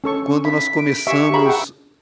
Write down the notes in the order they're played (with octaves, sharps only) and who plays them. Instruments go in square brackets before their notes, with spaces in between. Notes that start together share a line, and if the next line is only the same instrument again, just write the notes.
[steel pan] C#4 A4 C#6
[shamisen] E4 [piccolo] B6
[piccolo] D7
[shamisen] F#3 [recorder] G4 [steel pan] E5 G#5 [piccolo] C#6
[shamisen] F4 F#4 A#5 [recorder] G#4 [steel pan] B5
[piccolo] E5 [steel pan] F#5 G5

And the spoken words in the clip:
quando nós começamos